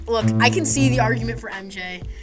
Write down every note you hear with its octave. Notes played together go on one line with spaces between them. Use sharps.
A2
B2